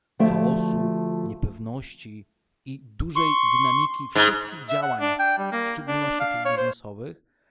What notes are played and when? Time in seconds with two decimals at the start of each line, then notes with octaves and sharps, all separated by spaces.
0.19 D2 F3 A3 G4 D5 E5
3.16 C6 C#6
4.15 G#2
4.69 E5
4.82 F#5
5.00 D4
5.19 G5
5.38 G3
5.52 A#3
5.88 D4
6.20 F5
6.45 C#5
6.57 C5